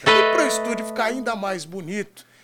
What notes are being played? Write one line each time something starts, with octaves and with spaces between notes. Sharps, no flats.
A3 A4 B4 D#5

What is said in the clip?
E para o estúdio ficar ainda mais bonito,